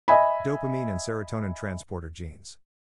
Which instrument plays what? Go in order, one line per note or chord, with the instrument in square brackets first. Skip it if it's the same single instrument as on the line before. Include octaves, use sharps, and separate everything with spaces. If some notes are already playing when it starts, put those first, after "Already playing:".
[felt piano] D#5 E5 G#5 B5